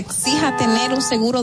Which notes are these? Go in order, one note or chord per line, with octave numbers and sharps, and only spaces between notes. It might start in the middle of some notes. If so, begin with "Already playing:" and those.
B3 G#4 A5